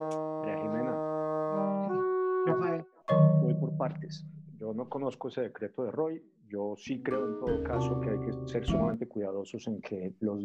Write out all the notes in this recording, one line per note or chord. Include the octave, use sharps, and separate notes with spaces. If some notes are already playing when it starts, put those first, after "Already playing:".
D#3
G3
F#4
D3 D#3 F#3 C#5 D#5 C#6
B3
A3 D#4 G#4 D6
D#2 C#3 C#4 A4 A#4
C3 F4 F#4 D5 A5
E3 G3 G#3 D4 E4 E5